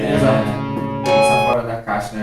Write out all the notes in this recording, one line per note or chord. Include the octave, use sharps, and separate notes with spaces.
D2 A2 C#3 G#3
F#3 A3 G#5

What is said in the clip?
É. Pensar fora da caixa, né?